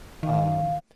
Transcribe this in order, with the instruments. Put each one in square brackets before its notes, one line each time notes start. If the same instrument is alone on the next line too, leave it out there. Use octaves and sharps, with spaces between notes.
[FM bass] D#3 [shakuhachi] F5